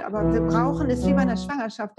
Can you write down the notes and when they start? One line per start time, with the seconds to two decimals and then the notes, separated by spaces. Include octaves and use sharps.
0.17 B1 B2 E3
0.74 C#2 B2
1.02 F#3